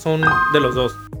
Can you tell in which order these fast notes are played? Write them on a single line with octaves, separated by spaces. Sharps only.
G6 D#6 C6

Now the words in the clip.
son de los dos.